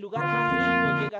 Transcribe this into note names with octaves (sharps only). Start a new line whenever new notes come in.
D3 F4
A#3
F2
A#3
D3